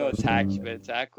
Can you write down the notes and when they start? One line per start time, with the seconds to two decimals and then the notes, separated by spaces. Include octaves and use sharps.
0.13 G#2
0.18 A2
0.24 C#3
0.30 G2